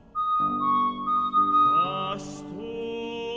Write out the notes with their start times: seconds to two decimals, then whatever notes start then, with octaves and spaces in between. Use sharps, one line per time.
0.15 D#6
0.61 C#6
1.06 D#6
1.51 D#6